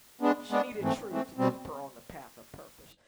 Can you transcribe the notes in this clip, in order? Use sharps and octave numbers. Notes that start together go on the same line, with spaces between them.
G#3 B3 D4
G#3 B3 D4
G#2 E3 A3 C4
G#2 E3 A3 C4
B2 G3 C4